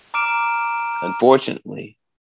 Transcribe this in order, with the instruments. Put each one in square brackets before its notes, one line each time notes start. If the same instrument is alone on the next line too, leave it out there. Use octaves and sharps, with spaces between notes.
[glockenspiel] A#5 D6 F6 D7 E7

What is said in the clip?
unfortunately,